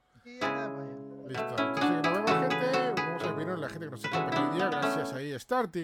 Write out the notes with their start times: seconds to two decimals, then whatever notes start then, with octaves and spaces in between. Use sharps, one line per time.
0.41 C#3 G#3 E4 G#4
1.34 B2 A3
1.58 C#4 E4
1.77 D4 F#4 G#4
2.04 E4 G#4
2.27 C#3 E3 A3 F#4 A4
2.50 G#4 B4
2.73 F#4 A4
2.97 G#4 B4
3.20 A2 G#3
4.04 B4
4.11 C#3 E3 G#3 F#4 A4
4.32 B3 D4 E4
4.59 B3
4.72 B3
4.82 A3 C#4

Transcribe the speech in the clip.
Y ya nada más ya. Listo. Entonces, nos vemos, gente. Vamos a despedirnos de la gente que nos ha acompañado hoy día. Gracias ahí, Starty.